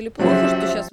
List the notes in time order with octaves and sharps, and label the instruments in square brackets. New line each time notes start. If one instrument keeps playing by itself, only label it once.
[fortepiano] C#3 F#3 [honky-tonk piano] F3 C4 C5 [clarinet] F#4 [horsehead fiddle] G4 E5